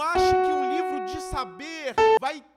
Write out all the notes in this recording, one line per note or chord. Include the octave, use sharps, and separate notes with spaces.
F#4
A4